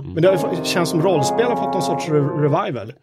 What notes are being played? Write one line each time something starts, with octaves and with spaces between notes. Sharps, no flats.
F2 C3 D#3 C#4
F2 C#3 F3 G#3
A#1 A#2 F3